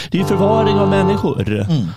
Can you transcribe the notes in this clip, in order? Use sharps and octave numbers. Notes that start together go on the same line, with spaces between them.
G2 D3 G3